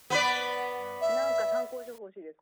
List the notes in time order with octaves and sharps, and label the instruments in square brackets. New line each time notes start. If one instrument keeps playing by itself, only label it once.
[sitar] B3 B4 D5
[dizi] E5